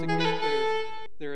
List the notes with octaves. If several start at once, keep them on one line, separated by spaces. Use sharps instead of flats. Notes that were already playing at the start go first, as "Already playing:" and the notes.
Already playing: E3
G#4
B4
A4
A4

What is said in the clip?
to get their, their